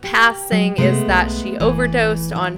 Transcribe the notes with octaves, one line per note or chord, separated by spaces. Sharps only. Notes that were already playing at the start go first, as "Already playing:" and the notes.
G4
F#3
C3 G#3 A3 B3
B1
F#1 E3
E4